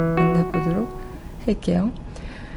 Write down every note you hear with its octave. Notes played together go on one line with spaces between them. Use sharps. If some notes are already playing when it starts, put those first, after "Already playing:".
Already playing: E3
F#4
F#4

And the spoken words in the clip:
만나보도록 할게요.